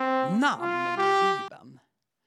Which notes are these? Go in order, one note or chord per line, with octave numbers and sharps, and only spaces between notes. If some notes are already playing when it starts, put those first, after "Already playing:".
Already playing: C4
F4
G4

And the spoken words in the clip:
namn i Bibeln.